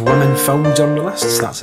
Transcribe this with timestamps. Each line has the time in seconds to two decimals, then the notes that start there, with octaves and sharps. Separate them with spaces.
0.06 D3 A#3 C5
0.64 D5
1.22 A#2 A#3